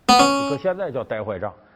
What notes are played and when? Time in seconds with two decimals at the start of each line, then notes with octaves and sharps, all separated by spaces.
0.09 B3
0.19 C#4